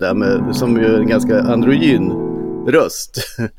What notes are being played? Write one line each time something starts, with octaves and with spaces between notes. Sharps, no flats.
B3
C#2
C#2
C#2
C#2
B3
C#2
B3
C#2
C#2
B2
C#2
E3
A3
F#4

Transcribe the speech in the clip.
där med, som ju är en ganska androgyn röst.